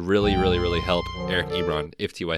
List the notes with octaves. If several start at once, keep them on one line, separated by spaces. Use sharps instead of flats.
A#1 F2 G#3 G5
C6
F#2 D3 F3
A4 D5